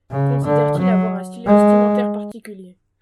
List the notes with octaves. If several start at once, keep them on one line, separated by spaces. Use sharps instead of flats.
C#3
D3
F#3
G#3